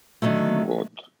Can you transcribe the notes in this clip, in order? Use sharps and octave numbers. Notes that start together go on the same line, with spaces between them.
D3 D#3 F3 F#3 A3